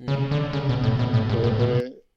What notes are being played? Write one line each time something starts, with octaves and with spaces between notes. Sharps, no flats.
C#3
D3
C#3
B2
A2
B2
A2
G#2
A2
B2